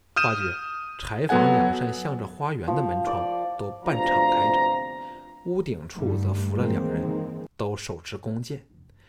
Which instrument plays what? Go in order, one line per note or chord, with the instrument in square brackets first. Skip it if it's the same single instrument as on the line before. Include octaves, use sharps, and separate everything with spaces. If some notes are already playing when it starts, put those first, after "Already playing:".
[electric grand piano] D#6 F6 G6 D#7 E7
F#3 B3 A4 F#5 G#5
[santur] F3
D5
[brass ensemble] G1 D2 C3 F3 F5 A#5
[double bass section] G2 D3 D#3 G3 A3
D#3 E3 G#3 A#3 C4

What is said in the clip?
发觉柴房两扇向着花园的门窗都半敞开着。屋顶处则伏了两人，都手持弓箭。